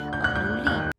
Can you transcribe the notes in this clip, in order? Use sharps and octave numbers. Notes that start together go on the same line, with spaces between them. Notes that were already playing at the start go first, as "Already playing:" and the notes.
Already playing: D2 D3 F#6
G6
F#6
G6
D#2 D#3 F#6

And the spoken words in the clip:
呃卢利。